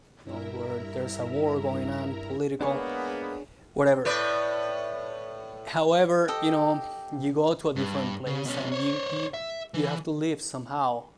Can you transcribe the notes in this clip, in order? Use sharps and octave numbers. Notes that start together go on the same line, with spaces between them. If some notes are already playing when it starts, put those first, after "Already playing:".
G2 E4 A#4 E5 A#5
G#3 A#3 B3 D4 G#4 C#5
A2 B4 D5
G4 A4 D#5 G5
G2
C#3
B2 C#4
C5 C#5
E5
E3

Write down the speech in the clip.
you know, where there's a war going on, political, whatever. However, you know, you go to a different place and you, you, you have to live somehow.